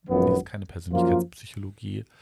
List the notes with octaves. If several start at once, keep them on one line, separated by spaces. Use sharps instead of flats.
G#1 F#2 F3 B3
F#2 F3 A#3 F4